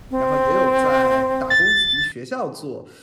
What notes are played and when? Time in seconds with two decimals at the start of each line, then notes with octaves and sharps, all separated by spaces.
0.11 C4
1.50 A6